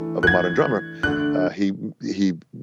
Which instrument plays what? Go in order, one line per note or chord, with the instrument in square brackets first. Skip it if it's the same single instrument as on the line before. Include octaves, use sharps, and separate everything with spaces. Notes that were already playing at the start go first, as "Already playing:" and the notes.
Already playing: [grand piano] E3 A3 D4
[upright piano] F#6
G#6
[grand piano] D3 A3 D4 [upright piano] F#6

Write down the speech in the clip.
of a modern drummer. Uh, he he